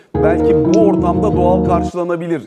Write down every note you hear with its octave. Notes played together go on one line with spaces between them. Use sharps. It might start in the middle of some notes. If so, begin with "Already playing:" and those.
D#2 G#4
D#3
A#4
D#3
F#3 E4
F#3
D#2
D#2
D#2
F#3
D#2